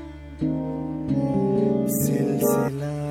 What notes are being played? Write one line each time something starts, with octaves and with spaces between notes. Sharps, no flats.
D#3 A#3 C4 D#4
C#3 G#3 C4 C#4
G3
A3 G#4
D3 A#3 B3
A3 B3 G#4 A#4 D5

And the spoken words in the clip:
सिलसिला